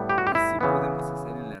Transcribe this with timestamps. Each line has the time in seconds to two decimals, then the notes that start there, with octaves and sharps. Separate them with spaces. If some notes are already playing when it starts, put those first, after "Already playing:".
Already playing: A2 G3 B3
0.09 G4
0.18 F#4
0.27 G4
0.35 E4
0.61 C#3 E3 B3